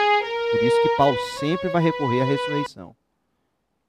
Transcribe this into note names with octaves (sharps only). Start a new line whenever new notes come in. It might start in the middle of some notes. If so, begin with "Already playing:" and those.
Already playing: G#4
A#4
B4
C#5
B4